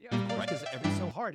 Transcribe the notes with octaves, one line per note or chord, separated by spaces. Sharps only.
A#2 G3 A#3
D5 F5
D5 F5
E5 G5
G2 E3 G3 D4 E5 G5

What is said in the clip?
Yeah, of course. Because right? it's, it's so hard.